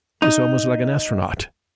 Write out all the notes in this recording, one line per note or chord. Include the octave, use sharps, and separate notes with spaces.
D#4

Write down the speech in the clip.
is almost like an astronaut